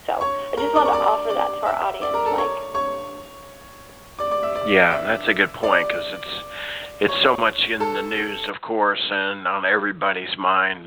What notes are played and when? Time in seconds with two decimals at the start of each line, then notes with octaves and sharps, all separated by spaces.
0.21 C#5 C#6
0.57 A#4 A#5
0.76 D5 D6
0.85 C#6
0.93 D5 D6
1.30 D5 D6
1.65 E5 E6
2.02 D5 D6
2.14 A#4 A#5
2.26 A4 A5
2.38 C#5 C#6
2.74 C#5 C#6
4.19 D5 D6
4.31 D5 D6
4.43 E5 E6
4.55 D5 D6
4.91 E5 E6
5.63 D5 D6
7.08 C#5 C#6
7.80 A4 A5